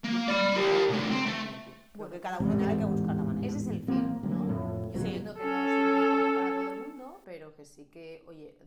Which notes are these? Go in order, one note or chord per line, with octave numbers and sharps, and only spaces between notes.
A#3
D5 B5
G4 A#4
C#3 A3
C4
A3
A1 E2 G#2 C3
A1 A#3 C4
D2 F#3 A#3
F2 A2
G1 C#2 B2 F#3
C#4 A4